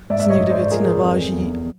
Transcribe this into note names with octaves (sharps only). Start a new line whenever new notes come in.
G#2 D5 E5
E5
C#5 D#5
G#2
C5 D5
F3 G#4 A#4
F2
E2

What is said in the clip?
se někdy věcí neváží,